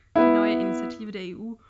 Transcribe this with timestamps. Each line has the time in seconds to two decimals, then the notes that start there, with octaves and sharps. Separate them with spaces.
0.16 B3 E4